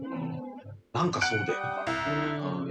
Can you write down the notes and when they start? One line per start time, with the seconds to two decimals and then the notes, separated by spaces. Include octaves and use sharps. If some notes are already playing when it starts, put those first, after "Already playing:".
1.21 F#5 F#6 D7
1.48 G3 G5 D#6
1.87 C2 E5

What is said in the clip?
うん。なんかそうでとか、ううんん。